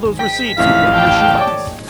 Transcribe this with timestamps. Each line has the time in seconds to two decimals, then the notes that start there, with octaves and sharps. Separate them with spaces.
0.19 G5 B6
0.58 A1 F2 E4 F5
0.91 G4 G5 A5
1.39 C#5 D5 D6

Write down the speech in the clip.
those receipts you put in your shoebox.